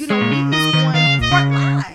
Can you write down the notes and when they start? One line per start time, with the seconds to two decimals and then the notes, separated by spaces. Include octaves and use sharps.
0.10 G#3 C#5
0.21 A#2
0.31 C#3
0.52 D#3 D#5
0.73 D#3
0.94 D#3 F5
1.06 C#3
1.19 A#2 D#5
1.31 C#3
1.51 C#5